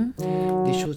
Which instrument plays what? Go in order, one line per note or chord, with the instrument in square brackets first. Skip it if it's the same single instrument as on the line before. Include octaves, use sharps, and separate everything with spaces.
[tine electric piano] D#3 [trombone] F#3